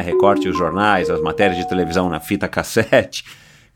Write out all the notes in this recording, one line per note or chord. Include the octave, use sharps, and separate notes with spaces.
F#4
D4
C6
A#4
F#5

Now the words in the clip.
Recorte os jornais, as matérias de televisão na fita cassete.